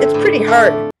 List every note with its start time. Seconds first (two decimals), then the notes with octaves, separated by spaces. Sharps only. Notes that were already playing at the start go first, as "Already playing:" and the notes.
Already playing: F2 D3 A3 C4 A4
0.14 A2
0.47 A3 F4 A4 D5